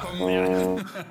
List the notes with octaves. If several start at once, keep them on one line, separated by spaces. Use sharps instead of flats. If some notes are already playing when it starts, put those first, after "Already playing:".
F#2